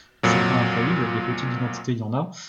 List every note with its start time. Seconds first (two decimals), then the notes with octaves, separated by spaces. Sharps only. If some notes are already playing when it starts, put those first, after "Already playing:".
0.23 F2 A#2 F#3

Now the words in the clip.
C'est pas infaillible, des faux d'identité il y en a,